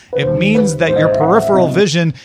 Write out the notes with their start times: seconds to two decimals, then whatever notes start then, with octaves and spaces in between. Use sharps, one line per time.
0.13 B4
0.23 D#2 D#3 G3 C5
0.55 B4
0.87 A1 A2 G3 C5
0.96 D#5
1.04 C5
1.12 E5
1.20 F#5
1.31 E5
1.42 E5
1.53 C2 B2 F#3 A3 D#5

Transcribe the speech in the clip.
It means that your peripheral vision